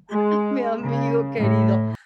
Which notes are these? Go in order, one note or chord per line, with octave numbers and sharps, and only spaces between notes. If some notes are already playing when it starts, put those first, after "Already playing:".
G#3
C#3
A2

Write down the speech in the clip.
Mi amigo querido,